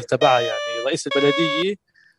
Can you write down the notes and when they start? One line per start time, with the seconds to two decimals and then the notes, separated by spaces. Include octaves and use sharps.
0.21 D#5
0.52 D5
1.11 C#5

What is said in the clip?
تبعها يعني رئيس البلدية.